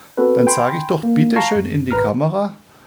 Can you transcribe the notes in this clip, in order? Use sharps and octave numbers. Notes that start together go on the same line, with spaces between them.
B3 C4 F#4 A4 B4
G5 G#5 B5 C6
A#3
F5 A5 A#5 C#6 A#6 C7
F#2
A1 B4 A#5 F6